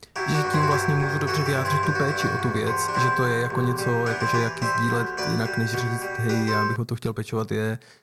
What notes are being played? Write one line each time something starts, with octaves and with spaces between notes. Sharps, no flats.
F#3 E4 G4
D4 F#4
G2
C4 E4
F#4
F#3 E4 G4
G2
E3 F#4 A4
E4 G4
G2
C4 E4
G2 G4
F#4
G2 E4
D4 F#4
E2
C3
D4
E2 C4 E4
E2
A1
G3
E3 B3 D4
C4 E4
E3 G4 B4
G3 C5 E5
D2
D2 B4 D5
G3
B2
G3
G3 G4 B4
A4 C5